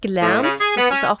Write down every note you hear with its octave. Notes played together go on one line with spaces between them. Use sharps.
A2
C#3
G#4
B3
C#4